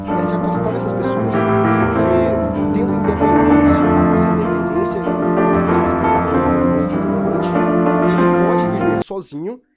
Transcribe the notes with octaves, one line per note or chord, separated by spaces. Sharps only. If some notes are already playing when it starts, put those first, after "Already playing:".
Already playing: G2
F3 A#3 D4 A4
G2
F3 A#3 D4 A4
A#2
G3 C4
A#2
G3 C4
A2
E3 A#3 E4 G4
A2
E3 A#3 E4 G4
E2
E3 A3 C4 E4
E2
E3 A3 C4 E4
G2
D3 G3
G2
D3 G3
E2
D3 A3 D4 A4
E2
D3 A3 D4 A4
F2
D3 F3 A3
F2
D3 F3 A3
E3
A#3 F4
E3
A#3 F4
F3
A3 D4 G4
F3
A3 D4 G4
F2
E3 A#3 F4 A4
F2
E3 A#3 F4 A4
F2
D3 F3 C4
F2
D3 F3 C4
G2
E3 G3 A#3
G2
E3 G3 A#3
F3
A3 D4 F4
F3
A3 D4 F4
F3
C4 F4 A4
F3
C4 F4 A4
A2
G3 C4 F4 A#4